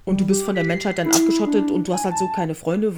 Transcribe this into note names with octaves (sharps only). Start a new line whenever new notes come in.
G3
G4
B6
C7
E4
D4
G#5
A5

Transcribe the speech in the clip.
Und du bist von der Menschheit dann abgeschottet und du hast halt so keine Freunde,